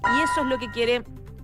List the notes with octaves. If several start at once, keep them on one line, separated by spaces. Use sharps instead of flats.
B5 F6 A#6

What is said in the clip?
Y eso es lo que quiere